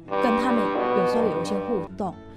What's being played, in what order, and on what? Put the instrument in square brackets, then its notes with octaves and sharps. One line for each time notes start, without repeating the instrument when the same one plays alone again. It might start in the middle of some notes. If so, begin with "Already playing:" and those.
[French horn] G2
G2
B2
G2
G2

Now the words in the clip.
跟他们有时候有一些互动，